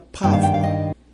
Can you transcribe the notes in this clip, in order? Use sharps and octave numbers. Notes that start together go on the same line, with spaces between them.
G2 D#3 A#3 G5
F5
G5
F5
D#5